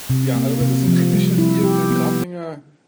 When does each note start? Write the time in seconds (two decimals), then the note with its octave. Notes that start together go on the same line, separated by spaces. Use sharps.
0.10 C3
0.35 A#3
0.61 C3
0.88 F3
1.13 G3
1.38 E4
1.63 G4
1.90 B3